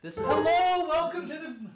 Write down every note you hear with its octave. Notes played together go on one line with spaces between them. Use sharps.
A4
C5
G#4
A#5